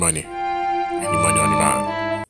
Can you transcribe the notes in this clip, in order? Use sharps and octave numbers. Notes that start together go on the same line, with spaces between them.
F4 G5
G#2 D5 A5
E4